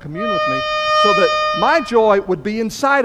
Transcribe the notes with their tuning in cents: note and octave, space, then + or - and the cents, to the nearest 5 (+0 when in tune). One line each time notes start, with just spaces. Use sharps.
D#5 -30